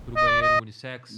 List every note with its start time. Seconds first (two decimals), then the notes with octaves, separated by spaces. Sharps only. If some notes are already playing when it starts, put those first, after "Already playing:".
0.16 D#5
0.29 D5
0.42 D#5